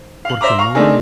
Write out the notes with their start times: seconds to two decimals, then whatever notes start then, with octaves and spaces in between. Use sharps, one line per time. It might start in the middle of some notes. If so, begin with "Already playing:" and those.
0.25 F5 F#7
0.41 C5 E5 A#5 D6
0.58 F5 A#5 C#6
0.75 A3 C4 D4 D#4 G#4 A#4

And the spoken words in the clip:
porque no hay